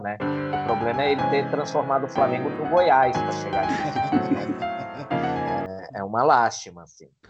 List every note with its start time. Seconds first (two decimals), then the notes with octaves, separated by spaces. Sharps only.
0.20 G2 D3 G3 C5
0.37 C5
0.53 F#5
0.69 G5
0.81 G#5
0.94 G#5
1.05 G5
1.18 C3 E3 G#3 C#4 G#5
2.16 A2 F#3 B3 D#4 G5
2.65 F#5
2.77 G#5
2.90 G5
3.03 G5
3.15 G#2 D#3 F#3 G#5
3.53 G5
3.63 G#5
3.80 G5
3.96 G5
4.12 A2 F#3 A3 C4 F#5
4.62 F5
5.10 F2 C#3 F3 A#3 D#4 F5
5.23 F#5
5.36 G#5
5.47 G#5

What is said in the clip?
né? O problema é ele ter transformado o Flamengo no Goiás para chegar nisso. Então, é, é, uma lástima, assim.